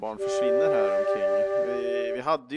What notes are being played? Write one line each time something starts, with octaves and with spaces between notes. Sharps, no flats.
G4 D5